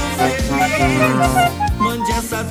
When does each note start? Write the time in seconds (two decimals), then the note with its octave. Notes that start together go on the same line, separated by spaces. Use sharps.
0.18 C3 F#5
0.49 C#3
0.59 F#5
0.71 D#5
0.78 C3 F5
0.99 D#5
1.19 F5
1.35 F#5
1.40 F5
1.60 G#5
1.80 C6
2.00 A#5